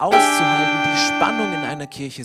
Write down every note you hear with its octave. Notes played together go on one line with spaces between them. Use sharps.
D4 G4 G#4 E5 G5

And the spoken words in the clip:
auszuhalten, die Spannung in einer Kirche